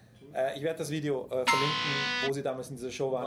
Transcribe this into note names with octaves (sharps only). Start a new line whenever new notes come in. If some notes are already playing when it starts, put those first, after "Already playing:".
B3 A#5 C6 E6 C7